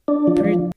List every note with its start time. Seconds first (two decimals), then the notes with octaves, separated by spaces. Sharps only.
0.08 D4
0.27 F3
0.44 F3